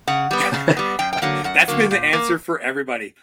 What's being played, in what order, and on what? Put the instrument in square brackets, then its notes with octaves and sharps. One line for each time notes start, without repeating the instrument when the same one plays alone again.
[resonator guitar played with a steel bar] C#3 F#5
G3 B3
C#3
G3 B3
F#2 G5
G5
D3 F#3 A#3 F#5
F#2 F#5
D3 F#3 A#3
A#2
A#3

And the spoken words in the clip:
That's been the answer for everybody.